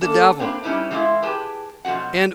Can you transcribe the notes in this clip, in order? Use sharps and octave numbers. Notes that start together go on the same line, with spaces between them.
A#3 D4 A4
A#3 C4 D4 F#4 B4
G3 C#4 D#4 E4 B4 C#5
E3 G3 G#3 A#3 E4 F4
G4 G#4 B4 G5 A5
B2 F3 F#3 F#4 F#5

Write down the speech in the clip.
the devil. And